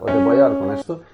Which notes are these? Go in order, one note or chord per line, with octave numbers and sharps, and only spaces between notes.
C#4